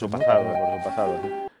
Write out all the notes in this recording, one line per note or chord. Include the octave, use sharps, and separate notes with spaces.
D#5
G5
G5
G5
C#4
G4
G4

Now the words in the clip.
Por su pasado, por su pasado, sí.